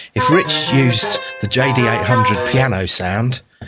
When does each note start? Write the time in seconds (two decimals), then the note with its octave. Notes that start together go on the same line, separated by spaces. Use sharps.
0.18 B3
0.32 C#5
0.45 D3
0.66 E3
0.89 C5
1.02 G3
1.14 C5
1.58 G2
1.79 G#3
2.10 B3
2.33 A#2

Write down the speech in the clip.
If Rich used the JD800 piano sound,